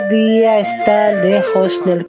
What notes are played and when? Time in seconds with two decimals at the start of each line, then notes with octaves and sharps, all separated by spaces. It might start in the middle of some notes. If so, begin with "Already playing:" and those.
Already playing: D5
0.28 E5
0.45 F5
0.62 F5
0.79 F5
0.96 E5
1.13 D5
1.30 C5
1.47 A4
1.65 F4